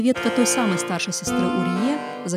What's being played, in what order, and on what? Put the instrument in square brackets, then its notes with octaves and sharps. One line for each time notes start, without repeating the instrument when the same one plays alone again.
[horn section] A#2 D3 F3
[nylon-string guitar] B3 [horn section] F4 A4
[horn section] D3 D#3 G3